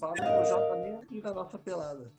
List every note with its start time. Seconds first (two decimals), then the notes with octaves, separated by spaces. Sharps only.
0.18 F#5
0.22 F5
0.26 D#5
0.29 A#4